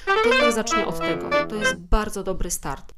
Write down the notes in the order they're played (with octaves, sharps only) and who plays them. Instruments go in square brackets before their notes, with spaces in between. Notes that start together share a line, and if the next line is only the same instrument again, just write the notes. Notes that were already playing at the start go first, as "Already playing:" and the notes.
[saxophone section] G4
A4
A#4
C5
A#3 D4 D5
A#3
E4 E5
E3
E4 E5
F2
E2 D4 D5
E2
C5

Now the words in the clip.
to niech zacznie od tego. To jest bardzo dobry start.